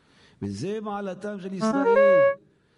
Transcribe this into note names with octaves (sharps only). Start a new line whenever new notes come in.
A3
C#4
A#4
C#5